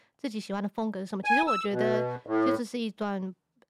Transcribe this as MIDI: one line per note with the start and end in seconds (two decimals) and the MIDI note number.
1.25 1.42 80
1.48 1.64 88
1.71 2.15 47
2.27 2.55 45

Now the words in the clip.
自己喜欢的风格是什么。其实我觉得这就是一段都